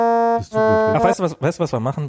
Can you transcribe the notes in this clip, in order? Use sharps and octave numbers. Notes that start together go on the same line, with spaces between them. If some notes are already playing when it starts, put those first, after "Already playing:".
Already playing: A#3
A3
A#3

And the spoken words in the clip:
Bist du glücklich? Ach, weißt du was, weißt du, was wir machen?